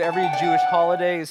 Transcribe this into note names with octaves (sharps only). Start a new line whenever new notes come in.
A5
F#5
G5
D5
F#5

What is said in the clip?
every Jewish holiday is